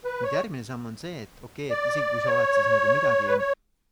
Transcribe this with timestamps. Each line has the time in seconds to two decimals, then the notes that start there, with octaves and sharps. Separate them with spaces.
0.05 B4
0.23 C#5
1.70 D5
2.26 C#5
3.28 B4
3.38 C#5